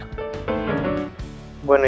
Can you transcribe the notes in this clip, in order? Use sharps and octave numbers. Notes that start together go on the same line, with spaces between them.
A4 D5
D#3 A3 A4 B4 C5
A#1 D#2 G#3 C#4 A#4 D5
D3 F#3 D4 C#5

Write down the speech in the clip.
Bueno,